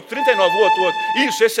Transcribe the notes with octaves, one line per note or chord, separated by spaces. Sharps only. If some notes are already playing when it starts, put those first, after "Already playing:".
A5